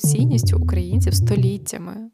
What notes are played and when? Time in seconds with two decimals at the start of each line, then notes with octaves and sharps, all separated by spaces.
0.04 D3
0.19 B2
0.33 A#2
0.43 F#2
0.53 E2
0.93 F#2
1.03 E2
1.12 F#2
1.22 A#2
1.37 B2